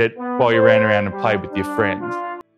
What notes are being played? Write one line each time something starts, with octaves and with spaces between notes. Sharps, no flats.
B3
C5
G3
D4
F4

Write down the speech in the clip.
it while you ran around and played with your friends.